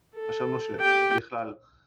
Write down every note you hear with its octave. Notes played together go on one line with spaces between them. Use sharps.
A4
G4 G5